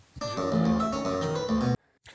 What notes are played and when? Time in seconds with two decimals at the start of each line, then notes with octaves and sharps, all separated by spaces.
0.21 D4
0.37 F#2
0.52 A1
0.65 D2
0.80 E5
0.93 C#4
1.05 F#2
1.21 D#3
1.35 B4
1.49 D2
1.61 B2